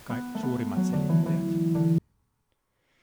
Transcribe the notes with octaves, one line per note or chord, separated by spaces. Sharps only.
B3
A3
B3
F#3
D3
E3
E3
D3